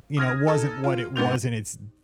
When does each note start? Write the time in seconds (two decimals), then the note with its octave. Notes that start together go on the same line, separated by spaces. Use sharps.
0.17 D#6 F6 G#6 A#6
0.47 D#4 A4
0.84 F4
1.16 G#2 B3 G6 F7